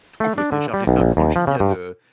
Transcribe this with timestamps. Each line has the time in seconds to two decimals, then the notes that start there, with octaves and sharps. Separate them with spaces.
0.20 A3
0.38 D4
0.52 D3
0.74 G3
0.87 B1
1.00 A#1
1.17 D#2
1.36 F3
1.47 C#3
1.60 G2